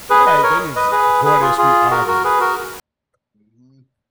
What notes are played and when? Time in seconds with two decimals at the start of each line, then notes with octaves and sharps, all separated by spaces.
0.10 G#4 B4
0.26 B4 D#5
0.43 A#4 C#5
0.76 B4 D#5
0.92 G#4 B4
1.25 G#4 B4
1.41 F4 G#4
1.58 F4 G#4
1.91 F#4 A#4
2.08 F#4 A#4
2.24 G#4 B4
2.40 F#4 A#4